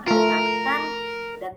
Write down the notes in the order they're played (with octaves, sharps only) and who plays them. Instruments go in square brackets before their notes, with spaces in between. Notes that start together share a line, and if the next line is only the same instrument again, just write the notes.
[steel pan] A3 F4 [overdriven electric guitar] A#4